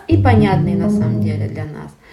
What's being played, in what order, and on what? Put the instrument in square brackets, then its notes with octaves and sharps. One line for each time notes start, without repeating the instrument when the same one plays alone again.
[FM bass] G2
G2
D3
F3
G3
G#3
A#2
G#2